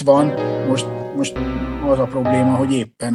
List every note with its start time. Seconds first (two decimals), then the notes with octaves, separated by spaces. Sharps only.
0.17 B2 F#3 G3 C4
0.37 A#2 D#4 G#4
1.36 B1 C3 B3 C4
2.25 G2 C3 D#5 G#5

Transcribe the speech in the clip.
van, most most az a probléma, hogy éppen